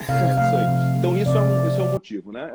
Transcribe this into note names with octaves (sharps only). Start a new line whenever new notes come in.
C3 F5
F3 A3 F5
C3
A3
C3 D5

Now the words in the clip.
É, isso aí. Então, isso é, um, isso é um motivo, né?